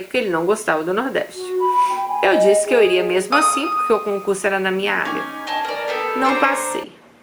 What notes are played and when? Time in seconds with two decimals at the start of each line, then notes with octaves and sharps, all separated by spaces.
1.35 F#4
1.60 B5
1.73 B5
1.90 G5
2.08 G#5
2.30 D#5
2.65 G#4
3.32 D#6
5.05 C#4 D#4 G#5 D6
5.47 D#5 G#5 A5
5.65 A#4 D5
5.88 B3 G4 A4
6.25 D4 C5 C#5 A#5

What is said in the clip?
porque ele não gostava do Nordeste. Eu disse que eu iria mesmo assim porque o concurso era na minha área. Não passei.